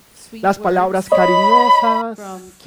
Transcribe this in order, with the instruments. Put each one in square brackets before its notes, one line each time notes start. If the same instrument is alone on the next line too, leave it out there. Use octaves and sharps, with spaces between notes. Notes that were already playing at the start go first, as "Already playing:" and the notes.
[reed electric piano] C#5 D#5 [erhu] B5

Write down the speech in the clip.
las palabras cariñosas,